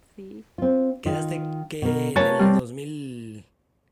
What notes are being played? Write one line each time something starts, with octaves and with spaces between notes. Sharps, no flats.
C4 F4
D#3 D#4 F4
B2 A#4
A3 F4 A#4 B4 C#5 A5
G3 C4